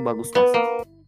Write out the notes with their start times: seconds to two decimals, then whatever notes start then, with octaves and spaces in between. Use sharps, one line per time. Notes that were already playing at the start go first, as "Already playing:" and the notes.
Already playing: A#3
0.35 B3
0.54 A#3